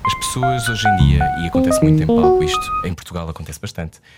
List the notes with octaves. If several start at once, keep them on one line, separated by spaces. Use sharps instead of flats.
C6
F5
F#6
F#5
C#2
F#5
C4
D#5
D#3
A#3
F#4
D#6